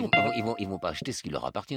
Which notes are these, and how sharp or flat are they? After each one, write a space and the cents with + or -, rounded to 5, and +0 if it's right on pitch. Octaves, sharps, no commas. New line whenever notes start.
F5 -15